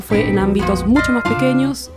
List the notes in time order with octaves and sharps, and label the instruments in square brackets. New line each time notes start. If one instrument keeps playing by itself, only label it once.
[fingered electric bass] G#1 A#2 [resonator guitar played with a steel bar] B3 C4 D#4 [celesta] D4 B6 D7
[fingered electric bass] C#2 F3 [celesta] F#4
[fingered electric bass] A#1 F2 A#2 [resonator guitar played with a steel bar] F3 G#3 B3
[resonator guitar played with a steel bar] D5 D#5 [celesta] C6 F6 C7
[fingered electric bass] G#2 E3 G3 [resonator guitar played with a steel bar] D4 F4 F5
[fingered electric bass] C#3